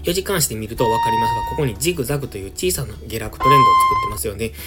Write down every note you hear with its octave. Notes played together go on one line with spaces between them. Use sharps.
A#5
C6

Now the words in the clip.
4時間足で見るとわかりますが、ここにジグザグという小さな下落トレンドを作ってますよね。